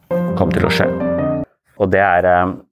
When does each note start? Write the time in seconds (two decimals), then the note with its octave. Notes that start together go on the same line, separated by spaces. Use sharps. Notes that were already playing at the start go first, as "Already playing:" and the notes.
0.11 F3 C5
0.29 G2
0.46 F3
0.64 G3 A#4
0.82 F2 C5
1.00 F2 D5
1.18 D3 D#5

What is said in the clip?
komme til å skje. Og det er, eh,